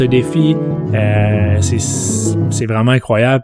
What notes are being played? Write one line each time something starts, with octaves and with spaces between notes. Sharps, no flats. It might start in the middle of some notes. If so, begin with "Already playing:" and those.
Already playing: E3
D2
D4
A3
D3
D2
G#2 C#3
E2
G#3
F#2 E3
C#3
E2
G#2 C#3
F#2
A3
E3
C#3